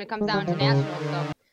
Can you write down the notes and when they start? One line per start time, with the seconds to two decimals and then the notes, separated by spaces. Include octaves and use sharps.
0.21 D#3 G#3
0.34 G3
0.47 F3
0.61 C#3
0.73 D3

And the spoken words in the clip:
it comes down to nationals. So